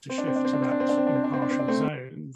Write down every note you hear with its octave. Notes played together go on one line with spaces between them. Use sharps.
C4
D4
C4
D4
C4
D4
C4
D4
C4
D4
C4
D4
C4
D4
C4
D4
C4
D4
A3 C4